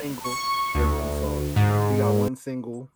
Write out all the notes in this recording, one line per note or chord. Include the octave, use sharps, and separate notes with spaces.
C#6
D2
G#2